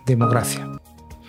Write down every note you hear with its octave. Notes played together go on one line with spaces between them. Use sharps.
C#3 G#3 D#6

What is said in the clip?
democracia.